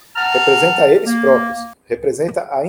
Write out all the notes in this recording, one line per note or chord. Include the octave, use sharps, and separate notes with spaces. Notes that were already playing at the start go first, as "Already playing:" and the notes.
F#5 A5 A#5 F6
A#3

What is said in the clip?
Representa eles próprios, representa